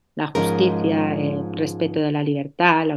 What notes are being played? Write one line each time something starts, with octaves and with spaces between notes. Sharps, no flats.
G#2 F3 G#3 C#4 A#4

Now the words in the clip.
la justicia, el respeto de la libertad, la